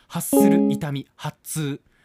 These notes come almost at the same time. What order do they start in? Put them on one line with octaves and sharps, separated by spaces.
C#4 G#4 G#3